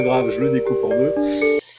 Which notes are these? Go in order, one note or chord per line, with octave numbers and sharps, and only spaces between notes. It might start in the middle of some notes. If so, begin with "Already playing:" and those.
Already playing: G4 A#4 D5 C#7 D7
G4
A#4
G4
D5
D4
A4 C#7